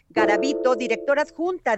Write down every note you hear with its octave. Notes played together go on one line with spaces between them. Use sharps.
E4 F4 A4 C5 D5 E5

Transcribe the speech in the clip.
Garavito, directora adjunta